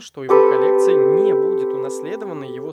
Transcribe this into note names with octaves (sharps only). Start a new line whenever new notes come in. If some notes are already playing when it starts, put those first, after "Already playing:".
C4 G4 A4 B4